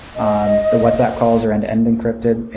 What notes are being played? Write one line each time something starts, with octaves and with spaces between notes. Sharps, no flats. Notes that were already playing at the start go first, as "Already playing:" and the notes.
D#5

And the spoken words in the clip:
Um, the WhatsApp calls are end to end encrypted.